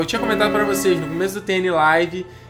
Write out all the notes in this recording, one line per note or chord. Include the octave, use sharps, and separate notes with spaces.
D#3 G3 C#4 E5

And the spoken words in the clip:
Eu tinha comentado para vocês no começo do TN Live